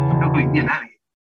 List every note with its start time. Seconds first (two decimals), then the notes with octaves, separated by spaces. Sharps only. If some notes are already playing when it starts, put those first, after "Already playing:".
Already playing: E2 C#3 A5 B5
0.10 E1